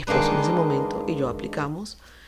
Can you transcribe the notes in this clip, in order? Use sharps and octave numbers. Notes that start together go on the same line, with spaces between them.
D#3 G#3 A#3 D4 B4